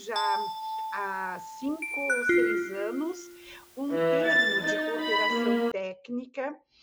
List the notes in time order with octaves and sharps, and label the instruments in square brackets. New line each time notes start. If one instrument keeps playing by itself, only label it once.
[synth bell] A5
D7
F#6
F4
[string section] E3
A6
D#4
B5
A#3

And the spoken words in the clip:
já há cinco ou seis anos um termo de cooperação técnica